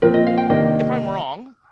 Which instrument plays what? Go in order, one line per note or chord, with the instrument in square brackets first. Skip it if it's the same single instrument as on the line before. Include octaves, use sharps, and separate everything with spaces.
[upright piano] A#2 F3 C4 [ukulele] A#4
[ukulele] D#5
F5
G5
[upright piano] C3 D#3 A#3 D4 [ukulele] D#5